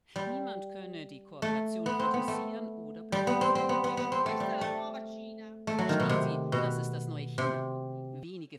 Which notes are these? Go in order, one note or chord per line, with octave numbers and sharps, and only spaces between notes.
G3
A3
B3
C4
B3
A3
G3
B3
C4
C4
B3
B3
B3
C4
A3
G3
A3
A3
F#3
D#3
B2
C3
B2
C3